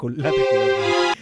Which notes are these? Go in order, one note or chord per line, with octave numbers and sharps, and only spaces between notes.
G4 C5
F4 F5 G#5 B5 D#6